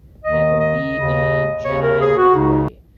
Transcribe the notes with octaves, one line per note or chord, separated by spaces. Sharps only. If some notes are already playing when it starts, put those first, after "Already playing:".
D#2 D#3 D#5
D#5
D#2 C#3
D#2 C#3 C#5
A#4
G#4
F#4
C#2 C#3 D#4